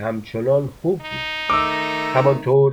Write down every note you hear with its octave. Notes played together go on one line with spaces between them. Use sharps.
D#4
D#3 A3 A#5 D6 E6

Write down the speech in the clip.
همچنان خوب بود. همانطور